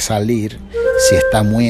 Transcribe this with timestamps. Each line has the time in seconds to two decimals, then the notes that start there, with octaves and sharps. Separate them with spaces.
0.74 A#4
0.84 C5
0.94 C5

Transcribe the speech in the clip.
salir si está muy